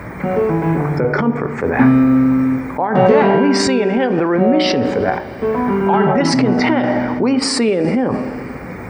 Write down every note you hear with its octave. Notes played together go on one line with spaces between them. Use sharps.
F#3
A3
E3
E3
D3
C3
F#3
A3
G3
F#3
A3
B3
G3
G3
G3
F#3
E3
C3
B2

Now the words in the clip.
the comfort for that. Our debt, we see in him the remission for that. Our discontent, we see in him